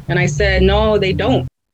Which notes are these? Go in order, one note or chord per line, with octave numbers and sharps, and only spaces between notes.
D3
B2
C2
C2
E2
E2
D3
F2 D4
C3 C4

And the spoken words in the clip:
And I said, No, they don't.